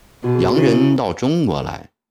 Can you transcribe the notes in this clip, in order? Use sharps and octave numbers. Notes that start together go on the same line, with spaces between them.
B2 F#4
G#4
F#4
C#3 E4